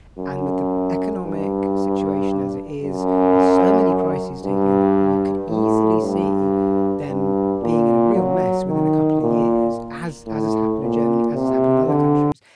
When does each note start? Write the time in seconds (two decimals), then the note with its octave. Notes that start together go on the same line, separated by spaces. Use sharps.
0.18 F#2
1.24 G2
2.84 F#2
4.43 G2
5.49 A2
6.02 G2
7.09 G2
7.63 A#2
8.15 F#3
8.69 D#3
9.22 A#2
10.27 A2
10.82 A#2
11.34 C3
11.88 D3